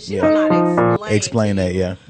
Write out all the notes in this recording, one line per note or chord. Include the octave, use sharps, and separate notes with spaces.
D#4
F3
A#2